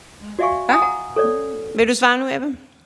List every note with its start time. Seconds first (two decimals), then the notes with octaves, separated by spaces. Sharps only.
0.39 F#4 D5 E5 F5 G#5 C#6
0.69 F#5 G#5 A#5 D#6
0.82 F#5 A#5
1.16 A4 C#5 D5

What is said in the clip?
Hvad? Vil du svare nu, Ebbe?